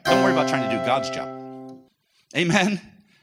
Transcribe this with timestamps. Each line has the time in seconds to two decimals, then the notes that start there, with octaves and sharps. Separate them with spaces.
0.06 C3 F4 E5 G5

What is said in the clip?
Don't worry about trying to do God's job. Amen.